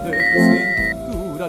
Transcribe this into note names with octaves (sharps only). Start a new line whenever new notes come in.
A#6
B6
A#6
F3 A3 C4